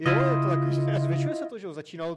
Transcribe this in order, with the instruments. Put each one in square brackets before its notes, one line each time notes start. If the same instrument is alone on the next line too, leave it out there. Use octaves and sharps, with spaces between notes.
[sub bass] C#3 [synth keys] E4 F4 D#5